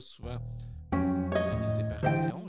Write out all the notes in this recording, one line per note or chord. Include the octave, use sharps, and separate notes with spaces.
D#1
F2 F#3 C#4 C#5 G5
C#5 D#5
D#2 A2
D3 E3 C5 D#5 G5